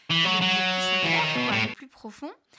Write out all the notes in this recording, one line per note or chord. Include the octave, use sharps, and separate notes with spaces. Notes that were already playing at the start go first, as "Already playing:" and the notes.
E3
F#3
F#3
E3
D#3
B2
A2